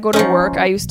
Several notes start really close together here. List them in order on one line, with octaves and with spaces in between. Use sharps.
C#4 D#4 F3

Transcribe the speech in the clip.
go to work. I used